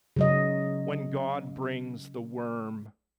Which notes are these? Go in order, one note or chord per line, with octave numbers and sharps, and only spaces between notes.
C#3 F#3 D#5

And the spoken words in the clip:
when God brings the worm